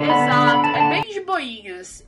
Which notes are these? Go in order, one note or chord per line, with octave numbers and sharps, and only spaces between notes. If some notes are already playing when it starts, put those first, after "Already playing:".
Already playing: D3
B3 B5
D3
B5
D3
A5
D3
A5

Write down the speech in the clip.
Exato, é bem de boinhas.